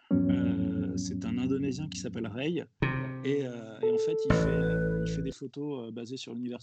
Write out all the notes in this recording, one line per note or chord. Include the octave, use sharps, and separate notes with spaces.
E2 G#2 F3 F#3 B3 C#4
C3
A4
A1 B4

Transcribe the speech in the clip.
Euh, c'est un Indonésien qui s'appelle Ray. Ouais. Et, euh, et en fait, il fait, euh, il fait des photos basées sur l'univers